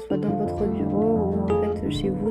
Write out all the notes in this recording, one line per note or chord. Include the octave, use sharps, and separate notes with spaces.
D3 A4
F3
F2
A3
D3
F3
F2
A3
F3 G#4
G#3
D3
B3